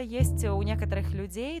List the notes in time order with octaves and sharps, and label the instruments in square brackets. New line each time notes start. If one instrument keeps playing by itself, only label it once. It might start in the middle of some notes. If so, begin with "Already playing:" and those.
[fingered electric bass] E2 D3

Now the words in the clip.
есть у некоторых людей